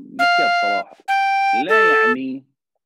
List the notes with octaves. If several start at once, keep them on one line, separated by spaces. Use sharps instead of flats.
F5
G5
A4